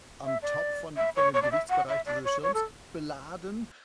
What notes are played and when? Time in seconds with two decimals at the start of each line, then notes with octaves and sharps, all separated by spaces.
0.25 E5
0.42 D5
0.97 E5
1.16 C#5
1.34 C#5
1.42 D5
1.52 E5
1.70 F#5
1.88 E5
2.06 D5
2.25 C#5
2.43 C#5
2.54 A4